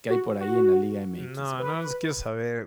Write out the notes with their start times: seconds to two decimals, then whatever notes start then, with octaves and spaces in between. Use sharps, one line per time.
0.10 F#4
0.41 F#4
1.59 B4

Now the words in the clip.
que hay por ahí en la Liga MX. No, güey. no los quiero saber,